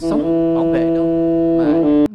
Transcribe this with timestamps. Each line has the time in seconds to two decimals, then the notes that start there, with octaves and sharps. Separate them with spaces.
0.02 E3
0.12 D3
0.22 E3
1.64 D3
1.72 E3
1.83 D3